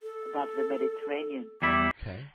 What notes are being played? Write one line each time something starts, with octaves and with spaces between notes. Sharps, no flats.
A4
E2 G3 E4 D6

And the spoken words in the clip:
above the Mediterranean. Okay.